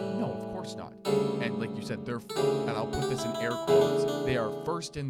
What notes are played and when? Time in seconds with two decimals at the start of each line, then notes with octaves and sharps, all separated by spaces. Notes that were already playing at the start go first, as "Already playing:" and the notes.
Already playing: A2 E3 G3 B4
1.05 D2 C#3 G3 A4
2.30 A4
2.36 D2 C#3 E3 G4
2.93 F#4
3.02 G4
3.18 E4
3.35 E4
3.51 E4
3.68 E2 C#3 E3 A3 E4
3.81 D4
4.08 D4